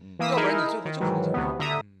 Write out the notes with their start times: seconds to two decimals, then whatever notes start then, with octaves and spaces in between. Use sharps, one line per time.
0.19 E3 A#3 D#6 E6 B6
0.37 D#4 E4 G#4 A#4
0.85 D#3
1.00 G#2 D#3 E3 F#3
1.34 D2 C3 B3
1.59 D3 E5 A#5 D#6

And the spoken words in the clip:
嗯。要不然你最后就是个景区。嗯。